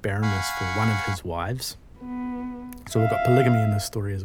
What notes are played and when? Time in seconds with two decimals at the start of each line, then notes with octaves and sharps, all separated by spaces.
0.22 F5 F#5 G#5 B5 C#6
1.99 B3
2.93 E5 F5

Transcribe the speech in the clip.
barrenness for one of his wives, so we've got polygamy in this story as